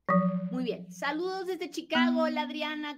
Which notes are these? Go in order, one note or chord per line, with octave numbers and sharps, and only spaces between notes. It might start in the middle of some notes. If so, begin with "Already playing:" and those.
F3 F#3
B3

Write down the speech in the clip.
Muy bien. Saludos desde Chicago. Hola Adriana,